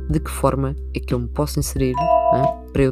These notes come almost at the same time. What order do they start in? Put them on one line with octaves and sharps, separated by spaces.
B5 F5 E5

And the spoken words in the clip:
de que forma é que eu me posso inserir hein, para eu